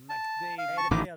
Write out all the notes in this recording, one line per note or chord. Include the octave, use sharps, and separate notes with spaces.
A5
F5
A5 C#6
A1 A2 D#3 D6